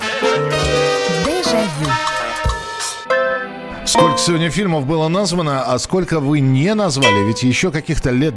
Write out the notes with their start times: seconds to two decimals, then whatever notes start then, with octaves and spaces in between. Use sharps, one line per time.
0.21 C4 A4 C5 A#5 E6
0.34 D3 A#4
0.71 C#4 B4
1.06 A#4
1.45 E2 E4 B5
1.88 A#5 E6 A6
3.10 C5 E5 E6 G6 A6
3.95 A#3 C5
7.02 B4 B5 B6 D7 E7 G7